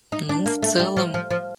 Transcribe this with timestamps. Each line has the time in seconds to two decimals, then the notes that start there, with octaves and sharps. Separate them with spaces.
0.12 D#4
0.29 D4
0.46 A#3
0.63 A3
0.79 G3
0.97 F3
1.14 F3
1.31 F3